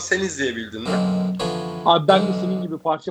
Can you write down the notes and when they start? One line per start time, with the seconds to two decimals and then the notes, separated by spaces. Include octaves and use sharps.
0.86 F#2 B2 D3 G#3 A#3 C4
1.40 D3 E3 F3 B3 C#5
2.09 B1 E2 G#2 D3 G#3